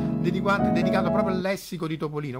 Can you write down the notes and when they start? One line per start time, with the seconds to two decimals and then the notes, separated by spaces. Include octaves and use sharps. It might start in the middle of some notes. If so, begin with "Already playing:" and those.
Already playing: D#2 C#3 E3 G#3 E5 G#5
0.59 D#2 C#3 E3 G#3 D#5 F#5
0.82 C#5 E5
1.06 E5 G#5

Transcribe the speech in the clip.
dedicato, dedicato proprio al lessico di Topolino.